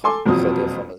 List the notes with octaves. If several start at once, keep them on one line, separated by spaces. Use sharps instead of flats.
A4 G#5 C6 D6
E1 F2 A#2 F#3 C4 D#6